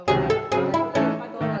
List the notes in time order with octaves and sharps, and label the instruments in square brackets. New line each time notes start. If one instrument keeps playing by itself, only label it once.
[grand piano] C#2 C3 D#3 F#3 C#4 [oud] G#4
[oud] A4
[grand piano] C#3 F#3 C4 [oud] G#4
[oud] E4
[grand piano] E3 A3 D#4 A4 [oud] C#4
[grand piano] D#3 A3